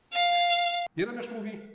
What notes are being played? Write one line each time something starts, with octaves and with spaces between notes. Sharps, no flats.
F5